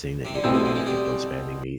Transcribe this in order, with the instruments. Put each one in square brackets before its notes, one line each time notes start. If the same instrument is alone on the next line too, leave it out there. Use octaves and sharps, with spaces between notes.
[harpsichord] C3
D3
[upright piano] B2 A3 C4 E4 [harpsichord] E3
[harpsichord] C3
D3
E3
G3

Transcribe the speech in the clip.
thing that hit me when you kept on spamming me.